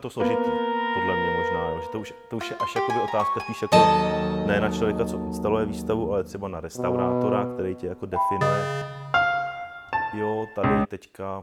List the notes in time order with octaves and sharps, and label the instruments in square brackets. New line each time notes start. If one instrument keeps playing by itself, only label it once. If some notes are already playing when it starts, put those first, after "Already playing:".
[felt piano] A#3 B3 [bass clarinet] A#4
[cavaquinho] F4
C6
G4
G#5
A#5
C#6
G#5
[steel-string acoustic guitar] D#2 D#3 F#3 A4 D#5 A5
[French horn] B2
[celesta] E5 G5 B5
[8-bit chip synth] C#3 [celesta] D#5 D#6 A6
[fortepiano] F5
A5
C#2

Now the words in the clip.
to složitý, podle mě možná, jo, že to už, to už je až jakoby otázka spíš jako ne na člověka, co instaluje výstavu, ale třeba na restaurátora, který tě jako definuje, jo, tady teďka